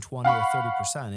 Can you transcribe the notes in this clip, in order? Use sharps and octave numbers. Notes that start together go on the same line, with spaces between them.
F5 F#5 B5 C#6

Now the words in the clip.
20, or 30%,